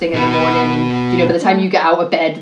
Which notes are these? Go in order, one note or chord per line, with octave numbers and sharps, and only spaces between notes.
B2 B4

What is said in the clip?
thing in the morning, and you know by the time you get out of bed,